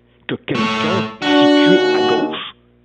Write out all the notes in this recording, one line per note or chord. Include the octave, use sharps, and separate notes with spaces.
A3 C#5
D4 F#4
D#2